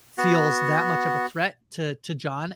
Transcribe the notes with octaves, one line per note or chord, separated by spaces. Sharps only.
B3 F#4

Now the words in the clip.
feels that much of a threat to to John.